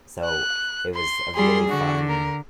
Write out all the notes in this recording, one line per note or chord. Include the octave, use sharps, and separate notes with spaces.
F#6
C6
G3 G#4 C6
D3 F#4
A#4